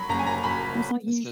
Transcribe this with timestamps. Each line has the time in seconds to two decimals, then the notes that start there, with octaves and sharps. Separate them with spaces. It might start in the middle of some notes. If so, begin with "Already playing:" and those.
Already playing: F#3 B5 C#6
0.09 F#1 A#5
0.19 G#5
0.27 A#5
0.44 F#1 B5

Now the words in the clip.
Est-ce qu'il y a consanguinité.